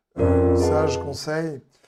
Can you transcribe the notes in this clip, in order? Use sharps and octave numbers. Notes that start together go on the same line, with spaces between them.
F2 C#4 F4 A#4 D5
G#4 B4 D#5 F#5 A5